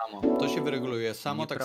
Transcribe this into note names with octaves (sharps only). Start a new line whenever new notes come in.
B3 C#4 D4 E4 F#4 A4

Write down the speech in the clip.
Samo. To się wyreguluje samo, Nieprawda.